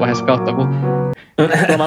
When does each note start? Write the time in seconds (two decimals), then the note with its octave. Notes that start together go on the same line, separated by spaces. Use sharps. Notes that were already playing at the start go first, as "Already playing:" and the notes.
Already playing: A#2 F#3 A#3
0.12 A#2 D6
0.37 F#3 A#3
0.59 C#3
0.82 F#3 B3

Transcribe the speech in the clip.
vaiheessa kautta, kun tuolla